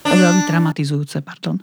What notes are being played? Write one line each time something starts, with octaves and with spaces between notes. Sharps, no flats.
D4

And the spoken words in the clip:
Veľmi traumatizujúce, pardon.